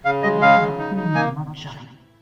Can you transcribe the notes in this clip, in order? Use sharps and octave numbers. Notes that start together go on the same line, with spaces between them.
C#3 F5
G#3 D#5
C#3 F5
C#3
D#4
D#4
A#3 G#5